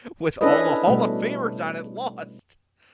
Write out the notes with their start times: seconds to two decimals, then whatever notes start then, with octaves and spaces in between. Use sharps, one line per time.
0.41 C#4 D4 E4 A4 B4 D#5
0.87 B2 G3 A3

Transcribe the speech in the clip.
with all the Hall of Famers on it lost.